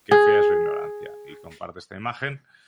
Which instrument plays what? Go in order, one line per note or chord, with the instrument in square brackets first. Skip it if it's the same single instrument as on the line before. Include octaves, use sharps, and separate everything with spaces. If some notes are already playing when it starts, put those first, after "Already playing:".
[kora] G#4